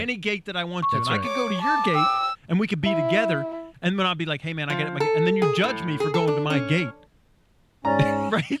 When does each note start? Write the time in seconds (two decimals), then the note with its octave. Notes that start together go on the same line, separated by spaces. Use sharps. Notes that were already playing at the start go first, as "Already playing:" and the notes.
0.82 C#6
1.24 C#5 D6
1.62 A5 D6
1.95 G5 E6
2.84 E4
4.70 F3
5.00 A4
5.42 G#4
5.64 A2
6.00 G#4
6.14 A4
6.28 D4
6.50 C#4
7.85 G#2 C#4 D5 A#5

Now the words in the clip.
any gate that I want to, That's and I could go to your gate, and we could be together. And then I'll be like, "Hey, man, I get it." My gate. and then you judge me for going to my gate, right?